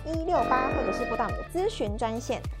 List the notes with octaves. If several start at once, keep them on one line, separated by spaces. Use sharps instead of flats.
F#1 D#5 F5